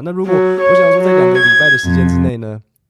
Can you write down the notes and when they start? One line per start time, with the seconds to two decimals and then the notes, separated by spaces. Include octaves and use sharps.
0.25 F#3
0.61 C#5
1.00 F#3
1.37 G#6
1.86 F2